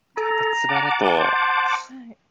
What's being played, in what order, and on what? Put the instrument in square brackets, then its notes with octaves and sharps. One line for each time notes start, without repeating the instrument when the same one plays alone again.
[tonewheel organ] A4 [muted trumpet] A#5
[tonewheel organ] F#5 A5 D6
[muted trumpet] C5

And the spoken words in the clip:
キャプツバだと、はい。